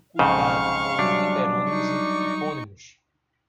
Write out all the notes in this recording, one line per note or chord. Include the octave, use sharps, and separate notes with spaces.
B1 F2 G#2 C#3 F5 C#6 G6
F#3 G3 D4 E5
D#4 C#6